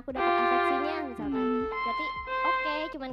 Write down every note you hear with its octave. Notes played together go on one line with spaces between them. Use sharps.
F4 G4
A4
C6
C5 C6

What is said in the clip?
aku dapat afeksinya misalkan. Hmm. Berarti oke, cuman